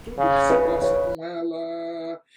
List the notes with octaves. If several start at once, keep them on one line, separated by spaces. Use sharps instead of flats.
C#3
B4
C#5